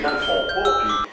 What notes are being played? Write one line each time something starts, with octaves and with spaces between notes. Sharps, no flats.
F6
G7
G6
E6
D6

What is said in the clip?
gens le font pas. Puis